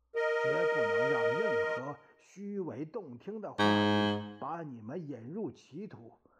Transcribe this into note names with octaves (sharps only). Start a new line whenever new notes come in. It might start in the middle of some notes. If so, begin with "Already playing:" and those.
A#4 D#5
G#2